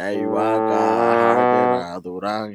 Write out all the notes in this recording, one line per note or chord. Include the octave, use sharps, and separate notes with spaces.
A2
A#2
B2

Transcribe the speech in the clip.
a Ibaka, a Harden, a Durán